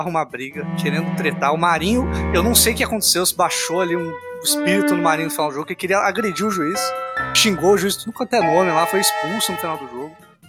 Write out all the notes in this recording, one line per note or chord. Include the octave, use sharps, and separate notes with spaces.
E3 F#3
D#2 F3
B4
D4
E6
C5 F#5 B6
C2 A6
A4 D#5 E5 G#5 D7